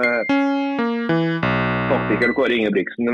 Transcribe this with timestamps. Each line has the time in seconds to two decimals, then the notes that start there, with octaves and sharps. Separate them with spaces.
0.03 C7
0.29 C#4
0.79 A#3
1.09 E3
1.43 B1
2.22 B6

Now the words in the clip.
Eh, taktikeren Kåre Ingebrigtsen